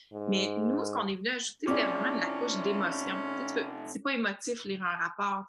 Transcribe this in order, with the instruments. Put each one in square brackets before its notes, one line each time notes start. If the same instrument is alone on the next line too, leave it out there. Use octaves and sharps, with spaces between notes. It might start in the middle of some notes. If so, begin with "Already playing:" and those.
[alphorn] G#2
[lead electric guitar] C3 F3 [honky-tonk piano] C4 E4 G#4 [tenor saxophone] C#4 [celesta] D5 D6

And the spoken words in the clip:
Mais nous, ce qu'on est venu ajouter, c'était vraiment de la couche d'émotion. Tu sais, c'est pas émotif lire un rapport.